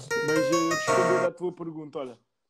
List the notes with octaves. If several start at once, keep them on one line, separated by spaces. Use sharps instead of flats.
A#4
A#4
C5
C#5
D#5
C3 D#3 A#3 C#4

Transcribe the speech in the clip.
Mas eh, respondendo à tua pergunta, olha,